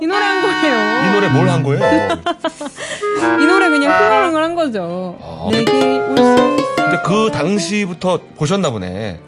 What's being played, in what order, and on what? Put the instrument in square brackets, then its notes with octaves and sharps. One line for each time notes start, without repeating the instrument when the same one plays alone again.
[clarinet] D#4 [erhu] F#4
[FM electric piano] C3
[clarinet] B4 [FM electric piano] C5 E5 [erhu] A5
[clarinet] G#4
[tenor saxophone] A#2 [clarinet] E4
[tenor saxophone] A#4
[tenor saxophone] F#3 [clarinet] E5
[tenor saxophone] C4
[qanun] D5
G#4
F5
B3
C5
C#5
F5